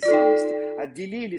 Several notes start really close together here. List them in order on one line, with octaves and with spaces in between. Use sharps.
D5 F4 A4 D#4 G5